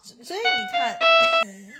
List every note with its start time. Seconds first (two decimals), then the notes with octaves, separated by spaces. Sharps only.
0.45 F#5
0.73 F5
1.01 E5